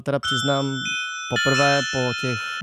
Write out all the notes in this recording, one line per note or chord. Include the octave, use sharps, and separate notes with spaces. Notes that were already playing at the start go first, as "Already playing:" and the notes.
E6 F#6 G7
D#7
F6 A6 F#7
E6 D#7 E7